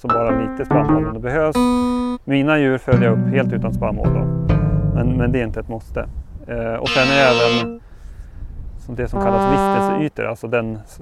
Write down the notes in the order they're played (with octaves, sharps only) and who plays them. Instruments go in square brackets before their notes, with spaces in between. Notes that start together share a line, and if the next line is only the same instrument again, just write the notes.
[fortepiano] E6
C4
D3
D#3
[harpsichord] B3
[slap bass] B2 F#3 G3
C3 E3
G#1 D3 F3
[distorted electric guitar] F3 [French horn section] A#3 [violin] E6
[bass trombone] G3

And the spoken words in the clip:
så bara lite spannmål om det behövs. Mina djur föder jag upp helt utan spannmål då. Men, men det är inte ett måste. Eh, och sen är det även det som kallas vistelseytor, alltså den